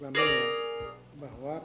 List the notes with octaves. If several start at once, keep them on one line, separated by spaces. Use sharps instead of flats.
G#4 A#4 D5